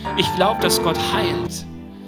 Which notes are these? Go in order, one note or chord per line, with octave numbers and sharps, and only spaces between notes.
D2 D3 G3 A#5
A5
G5
D2 C3 F3 A3 A4
A#4
G5
A#1 A#2 F3 A3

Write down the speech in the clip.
Ich glaube, dass Gott heilt.